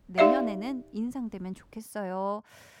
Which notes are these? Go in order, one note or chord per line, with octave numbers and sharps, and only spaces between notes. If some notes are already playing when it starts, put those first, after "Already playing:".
D#4 G4 D5 E5 F5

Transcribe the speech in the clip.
내년에는 인상되면 좋겠어요.